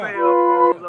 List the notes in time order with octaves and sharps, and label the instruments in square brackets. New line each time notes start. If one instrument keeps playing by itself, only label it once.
[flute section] F4 B4 B5